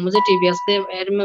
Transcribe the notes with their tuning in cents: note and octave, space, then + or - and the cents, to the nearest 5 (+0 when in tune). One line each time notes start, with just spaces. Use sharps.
B5 -5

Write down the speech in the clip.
মুজে টিভি আছে এরিমা